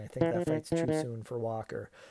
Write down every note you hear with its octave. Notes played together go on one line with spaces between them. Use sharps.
E3
F3
D#3
E3
D#3